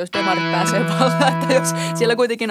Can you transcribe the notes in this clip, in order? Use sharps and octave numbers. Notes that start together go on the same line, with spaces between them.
E3 E4